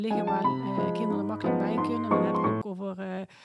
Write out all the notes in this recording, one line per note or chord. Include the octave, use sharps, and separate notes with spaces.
F3 G#3 G#5
A5
C3 B5
F3 G#3
G#2
F3 G#3 B3 D#4
G#2 C6
F3 G#3 B3 D#4 C#6
C6
A2 C#6